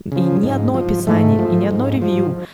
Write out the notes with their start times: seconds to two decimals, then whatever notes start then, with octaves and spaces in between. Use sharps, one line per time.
0.12 C#3 F3
0.43 G#2
0.74 F3
1.07 G#2 A3
1.39 F3
1.71 G#2
2.02 F3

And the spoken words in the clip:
и ни одно описание, и ни одно ревью